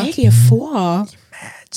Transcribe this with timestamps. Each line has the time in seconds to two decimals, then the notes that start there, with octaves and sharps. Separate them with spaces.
0.23 A2
0.33 A#2
0.43 B2